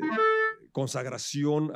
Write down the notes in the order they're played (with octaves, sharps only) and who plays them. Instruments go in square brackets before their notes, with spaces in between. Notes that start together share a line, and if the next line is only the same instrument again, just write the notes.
[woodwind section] D#4
A3
A4